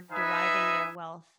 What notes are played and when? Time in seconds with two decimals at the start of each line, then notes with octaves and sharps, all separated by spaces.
0.11 D#4 B4 E5 G#5 D#6